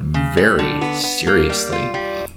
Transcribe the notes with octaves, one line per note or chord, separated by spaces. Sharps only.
C#3
G3
D3
B3
B3
A#3
G3
F4
G3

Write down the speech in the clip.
very seriously.